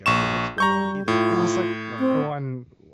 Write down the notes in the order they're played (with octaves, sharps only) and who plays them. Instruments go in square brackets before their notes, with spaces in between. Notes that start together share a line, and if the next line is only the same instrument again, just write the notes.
[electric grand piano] A#1 C#6 E7
[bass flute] G3 [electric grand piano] A#5 C#6 G6
[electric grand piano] A2 [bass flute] F4
[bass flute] C4